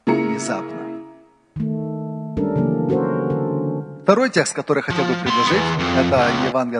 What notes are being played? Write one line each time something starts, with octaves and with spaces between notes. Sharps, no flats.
C#3 A#3 E4 A#5 C#7
D#3 A3
G3 G#3 C#4 D4 A4 A#4
C#3 E3 F#3 A#3
C#4 F#4 A4 A#4 C5
D3 A4
F3
B3 C6
E3 B3
F2
C#2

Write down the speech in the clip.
внезапно. Второй текст, который хотел бы предложить, это Евангелие